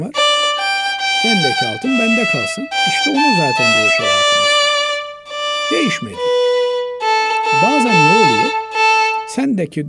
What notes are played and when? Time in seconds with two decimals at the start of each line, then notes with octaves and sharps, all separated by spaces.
0.16 D5
0.59 G5
1.01 G5
1.86 E5
2.73 G5
3.16 A5
3.58 E5
4.02 D5
5.30 D5
6.16 B4
7.02 A4
7.45 A4
7.87 A4
8.73 A4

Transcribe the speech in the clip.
var? Bendeki altın bende kalsın. İşte onu zaten diyor şeriatımızda. Değişme diyor. Bazen ne oluyor? Sendeki